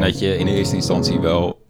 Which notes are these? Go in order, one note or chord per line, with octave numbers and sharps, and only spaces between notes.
F#1
E2 B2 G#3 C#4
F#1
E2 B2 G#3 C#4
F#2